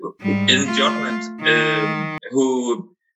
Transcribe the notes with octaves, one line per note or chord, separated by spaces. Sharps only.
G#2 G3
A3 F4
D#3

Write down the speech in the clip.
in Jutland um, who